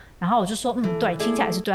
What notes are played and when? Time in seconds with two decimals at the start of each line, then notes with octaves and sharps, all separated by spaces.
0.84 E3 A4
1.20 A3 E4 G#4 D5